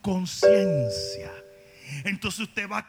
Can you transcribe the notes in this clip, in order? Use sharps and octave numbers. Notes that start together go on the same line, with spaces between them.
G4 B4 D5